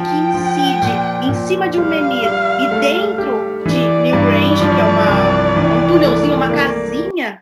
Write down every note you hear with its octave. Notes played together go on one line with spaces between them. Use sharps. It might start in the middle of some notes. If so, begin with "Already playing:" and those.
Already playing: F3 G5
F3
A#2
A#2
G3 F5
G3
A3
G4
E3 D5
G2
F3
C2
E3
A3
A#3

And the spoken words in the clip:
que incide em cima de um menir e dentro de Newgrange, que é uma é um túnelzinho, uma casinha,